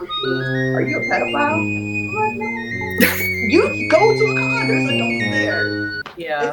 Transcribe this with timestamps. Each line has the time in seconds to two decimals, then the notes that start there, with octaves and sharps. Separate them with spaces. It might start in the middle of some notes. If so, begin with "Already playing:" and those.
0.09 D#6
0.24 C3 F#6
0.40 G#6
0.55 A#6
0.86 A#2 C7
1.01 C7
1.17 D#7
1.28 F7
1.38 D#7
1.48 G#2 D#7
2.10 A#2
2.41 C7
2.57 A#6
2.71 F#2 C7
2.87 A#6
3.19 C#7
3.34 C7
3.49 D#7
3.64 G#2 D#7
3.80 C#7
3.95 C3 C7
4.26 D#7
4.57 C3 C#7
4.73 D#7
4.88 A#2 F7
4.99 D#7
5.10 C#7
5.20 G#2 A#6
5.50 G#2 F#6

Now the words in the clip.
with kids. Are you a pedophile? I'm like, no. you go to a con. There's adults there. Yeah.